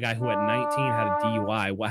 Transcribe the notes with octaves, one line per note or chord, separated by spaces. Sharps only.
D4